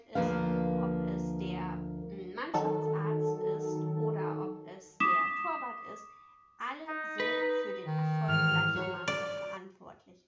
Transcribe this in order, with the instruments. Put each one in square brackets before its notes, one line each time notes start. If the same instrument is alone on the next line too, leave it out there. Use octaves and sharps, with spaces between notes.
[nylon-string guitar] D2 F3 A#3 B4 F5
[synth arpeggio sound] D#3 F#3 A4
[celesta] D6 D#6 B6 E7
[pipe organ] D#4
[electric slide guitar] B4
[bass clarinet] D#3
[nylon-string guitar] G#2 E3 [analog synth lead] F6
[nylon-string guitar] F#3 F#4 C#5
[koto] D5